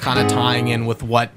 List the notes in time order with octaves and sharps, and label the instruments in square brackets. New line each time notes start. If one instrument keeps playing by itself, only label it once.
[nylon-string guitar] G#2 B3 C4 G#4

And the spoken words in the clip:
kind of tying in with what